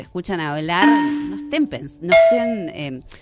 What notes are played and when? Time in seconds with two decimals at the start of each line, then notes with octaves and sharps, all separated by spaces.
0.82 D4
2.12 E5